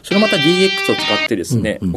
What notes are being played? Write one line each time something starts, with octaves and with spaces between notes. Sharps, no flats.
G4
D#4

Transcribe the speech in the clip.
それをまた DX を使ってですね、うんうん。